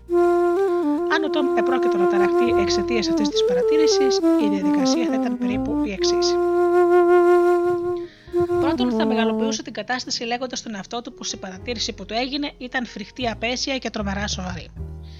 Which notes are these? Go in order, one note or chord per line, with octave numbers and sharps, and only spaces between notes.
F4
G4
F4
D4
F4
G4
F4
E4
D4
A4
B4
A4
G4
E4
D4
D4
C4
E4
C4
B3
B3
C4
D4
F4
F4
F4
E4
B3
A3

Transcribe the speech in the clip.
Αν ο Τόμ επρόκειτο να ταραχτεί εξαιτίας αυτής της παρατήρησης, η διαδικασία θα ήταν περίπου η εξής. Πρώτον, θα μεγαλοποιούσε την κατάσταση λέγοντας στον εαυτό του πως η παρατήρηση που του έγινε ήταν φρικτή απέσια και τρομερά σοβαρή.